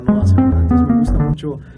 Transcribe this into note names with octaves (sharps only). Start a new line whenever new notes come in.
G#3
F#2
C4
E2
B3
A#3
F#1
D3